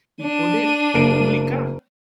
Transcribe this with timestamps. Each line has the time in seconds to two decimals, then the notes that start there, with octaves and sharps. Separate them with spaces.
0.22 D4 D#7
0.94 F#1 A#3 D7